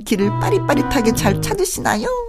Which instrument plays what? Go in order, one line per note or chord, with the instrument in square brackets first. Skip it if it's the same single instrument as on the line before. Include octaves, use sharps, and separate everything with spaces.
[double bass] B2 E4
B3 C4
G#1 D#3